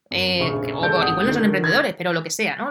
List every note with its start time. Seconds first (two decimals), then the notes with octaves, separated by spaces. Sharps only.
0.11 F#2
0.38 F1 A#1 C#3 C#6
0.82 G#3 D4 A4 G6 D7
0.99 G#1 C3 F#5 D#6
1.25 D3 D#3
1.64 G#6 A6